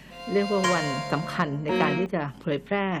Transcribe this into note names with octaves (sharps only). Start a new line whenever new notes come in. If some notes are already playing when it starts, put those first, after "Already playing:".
C5 F5
D2 A#4 C#5 A#5 C6
F#3 A#3